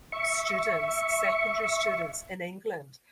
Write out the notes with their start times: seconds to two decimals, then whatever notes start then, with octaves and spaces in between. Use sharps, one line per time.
0.12 E5 C#6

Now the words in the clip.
students, secondary students in England.